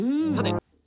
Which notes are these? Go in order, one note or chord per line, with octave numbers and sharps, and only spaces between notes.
G#2 F3 G3